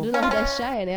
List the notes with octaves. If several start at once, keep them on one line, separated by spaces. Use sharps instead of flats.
C#4
F4
C#4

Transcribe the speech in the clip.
Do Nordeste já é, né?